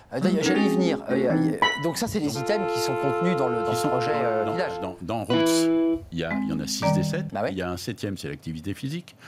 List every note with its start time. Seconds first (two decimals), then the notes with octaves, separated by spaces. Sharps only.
0.21 F#3 G3 A3 G4
0.42 B3 C#4 D#4 A4 A#4
0.54 G#3 C4 C#4 F#4 G#4
1.09 A3 C#4 F#4 A4 C#5
1.30 E3 B3 C4 D4 D#4
1.62 B5
2.36 F4 A4
5.30 E4 B4
6.31 G#3 C4
6.82 A#2 D#3 G3 D5 A#5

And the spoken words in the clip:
Euh, j'allais y venir. Euh, euh, donc ça, c'est des items qui sont contenus dans le, dans le projet village. Dans, Roots, il y, a, il y en a 6 des 7. Bah il y a un septième, c'est l'activité physique.